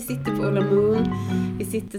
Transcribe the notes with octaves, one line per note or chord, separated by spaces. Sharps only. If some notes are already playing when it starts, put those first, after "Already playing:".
C#3
G#3 D#4 G#4
C#3
G#3 D#4 G#4
G#2
F#3 B3 F#4
G#2
F#3 B3 F#4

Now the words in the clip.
sitter på Ola Moon, vi sitter